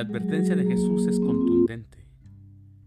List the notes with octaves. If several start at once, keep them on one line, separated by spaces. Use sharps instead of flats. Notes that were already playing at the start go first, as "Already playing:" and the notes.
Already playing: G#3
F#3 G#4
F#3 F#4
F#3 G#4
A#3 G#4
A#3
A#3
C4
F4